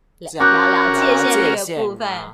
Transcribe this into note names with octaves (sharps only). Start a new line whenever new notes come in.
C#4 F#4 A#4 D6 F#6 G6